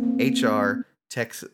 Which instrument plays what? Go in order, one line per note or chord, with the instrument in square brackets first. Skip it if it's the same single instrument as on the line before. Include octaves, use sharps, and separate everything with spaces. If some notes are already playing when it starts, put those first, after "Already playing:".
Already playing: [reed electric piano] A#3 C4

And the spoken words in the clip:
HR, tech,